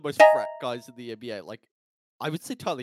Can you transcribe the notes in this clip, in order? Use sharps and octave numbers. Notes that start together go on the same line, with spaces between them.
D#5 E5 G#5 A#5